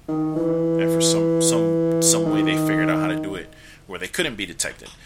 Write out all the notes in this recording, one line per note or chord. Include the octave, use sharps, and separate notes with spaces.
D#3
E3
D#3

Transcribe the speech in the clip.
and for some some some way, they figured out how to do it where they couldn't be detected.